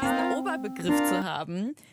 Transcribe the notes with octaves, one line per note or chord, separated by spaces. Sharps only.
C4 F4 A#4 F5
D4 F4 A#4 F5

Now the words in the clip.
diesen Oberbegriff zu haben